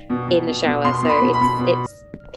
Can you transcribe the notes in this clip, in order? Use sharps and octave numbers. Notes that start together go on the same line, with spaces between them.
B2
B2
B2
B2
B2 C6
B2
B5
B2
B5
B2
B2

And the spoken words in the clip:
in the shower. So it's it's